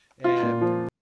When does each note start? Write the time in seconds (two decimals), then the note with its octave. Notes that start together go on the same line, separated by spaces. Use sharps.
0.24 F4
0.43 A#2
0.61 F3